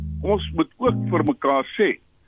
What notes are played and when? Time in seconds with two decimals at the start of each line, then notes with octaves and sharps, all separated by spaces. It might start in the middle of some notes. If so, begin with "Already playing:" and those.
Already playing: D#2 D#3 G#3
0.87 A#2 G#3 C4